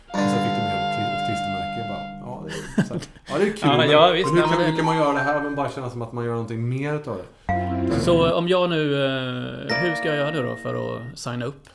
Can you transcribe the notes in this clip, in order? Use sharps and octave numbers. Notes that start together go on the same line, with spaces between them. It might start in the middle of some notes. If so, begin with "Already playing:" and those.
G2 D3 F5
F#4
A#4
C6
A#5
A5
G6
F#2 C4 E4 F4 F5
D2 B2 E3
A#3 E4 D5 A#6